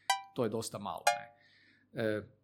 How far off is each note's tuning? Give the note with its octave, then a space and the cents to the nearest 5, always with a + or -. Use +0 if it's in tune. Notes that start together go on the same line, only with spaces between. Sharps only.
G5 +0 B5 +0
D5 +0 F5 +30 G#5 -30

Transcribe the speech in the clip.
to je dosta malo, ne. E,